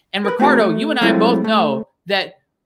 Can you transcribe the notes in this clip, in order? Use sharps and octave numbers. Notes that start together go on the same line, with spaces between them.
A#4 B4
A3 C4 F#4 G#4 A#4
A3
F#3 G#3 A3 C4 E4 F4
A3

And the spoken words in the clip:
And Ricardo, you and I both know that